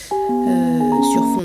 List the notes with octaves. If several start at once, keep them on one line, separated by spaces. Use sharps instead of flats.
G4 G#5
B3
B3
B3
G#4 G#5
A#5
C#4
A#5
A#3 A#5